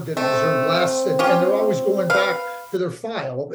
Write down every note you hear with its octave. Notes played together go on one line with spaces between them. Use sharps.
A3 C4
C#4 F4 G4
B4 F5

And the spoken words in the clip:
Did it deserve less? And, and they're always going back to their file.